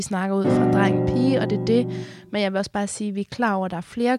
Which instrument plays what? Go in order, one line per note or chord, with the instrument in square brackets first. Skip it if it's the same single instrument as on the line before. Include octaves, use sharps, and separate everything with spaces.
[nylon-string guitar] B2 F3 G3 C4 D4 F#4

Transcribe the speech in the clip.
snakker ud fra dreng-pige, og det er det. Men jeg vil også bare sige, at vi er klar over, at der er flere